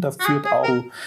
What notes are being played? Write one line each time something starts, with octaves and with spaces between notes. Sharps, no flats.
F#4
G#4
G#4
A#4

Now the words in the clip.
Das führt auch